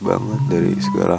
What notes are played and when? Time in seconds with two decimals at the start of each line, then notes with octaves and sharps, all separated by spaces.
0.05 A#5
0.17 B2
0.32 C#3
0.49 G3
0.84 B5